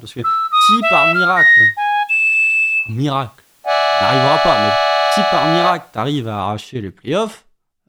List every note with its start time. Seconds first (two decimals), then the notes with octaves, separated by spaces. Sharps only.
0.24 E6
0.52 D#6
0.82 E5
1.14 F6
1.36 A#6
1.77 G#5
2.09 E7
3.66 D5 E5 F#5 G#5